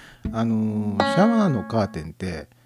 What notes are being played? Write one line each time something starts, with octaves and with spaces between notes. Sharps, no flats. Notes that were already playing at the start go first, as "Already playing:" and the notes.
A3
C#4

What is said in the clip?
あのシャワーのカーテンって